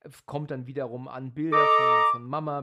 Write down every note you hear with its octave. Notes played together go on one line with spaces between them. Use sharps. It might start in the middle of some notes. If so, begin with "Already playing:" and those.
A4 D#5 A#5 D6